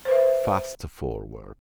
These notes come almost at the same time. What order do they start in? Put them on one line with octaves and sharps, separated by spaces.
C5 B4 E5